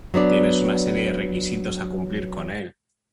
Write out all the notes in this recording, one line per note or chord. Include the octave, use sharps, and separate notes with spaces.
F#3 B3 D4 D5